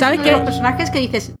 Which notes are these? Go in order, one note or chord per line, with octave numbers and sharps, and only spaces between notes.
A#1 F2 C#4 A#4 F#5